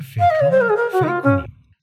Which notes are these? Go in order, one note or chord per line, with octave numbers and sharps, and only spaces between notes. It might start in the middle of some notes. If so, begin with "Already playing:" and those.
F5
D#5
C#5
C5
A#4
G#4
A#4
F#4
D#4
F4
C#4